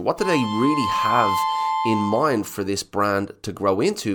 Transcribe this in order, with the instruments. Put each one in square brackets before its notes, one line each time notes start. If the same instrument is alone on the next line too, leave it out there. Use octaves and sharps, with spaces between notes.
[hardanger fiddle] A5 C6